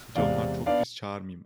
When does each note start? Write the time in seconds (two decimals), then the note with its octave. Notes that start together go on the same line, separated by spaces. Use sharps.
0.15 E2 C3 G#3 D5 F5
0.66 B3 D4 D5 F5